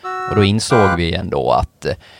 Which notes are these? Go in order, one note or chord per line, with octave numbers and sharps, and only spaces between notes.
F#4 E6
G#3 B4 F5 G5 D6 F#6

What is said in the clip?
Och då insåg vi ändå att eh,